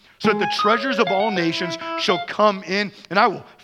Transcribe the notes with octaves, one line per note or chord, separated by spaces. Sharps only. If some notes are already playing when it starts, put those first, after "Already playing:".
G#3
G#5
D#6
C#5
F5
F#5
C5
E4
E4
F5